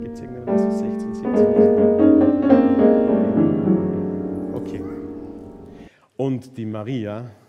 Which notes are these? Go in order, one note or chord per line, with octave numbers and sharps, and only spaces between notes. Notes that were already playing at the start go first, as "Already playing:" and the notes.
Already playing: A#3
G3 A3
B3
G#3 A#3
G#3 A#3
G#3 A#3
C#4 D#4
C4 D4
C#4
A#3 C4
G#3 A#3
G3 A3
D3 E3
E3 F#3